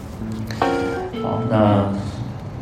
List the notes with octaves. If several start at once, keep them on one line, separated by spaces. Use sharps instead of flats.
A2
F#3 C4 C#4 F4 A#4
F#4 G5
A#3 A4
C#4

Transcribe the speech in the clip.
好，那